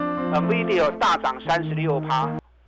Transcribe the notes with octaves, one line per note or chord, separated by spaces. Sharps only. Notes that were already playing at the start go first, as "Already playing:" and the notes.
Already playing: F3 C4 D4
C4
A3
D#3
A#3